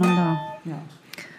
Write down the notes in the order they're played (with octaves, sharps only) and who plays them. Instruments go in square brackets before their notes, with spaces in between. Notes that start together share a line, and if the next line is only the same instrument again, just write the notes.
[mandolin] D#5 F#5 A5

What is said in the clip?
man da. Ja.